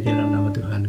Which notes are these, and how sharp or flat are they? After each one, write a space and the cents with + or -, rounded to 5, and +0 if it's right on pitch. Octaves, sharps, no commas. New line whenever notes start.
D4 -15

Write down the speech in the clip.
di dalam nama Tuhan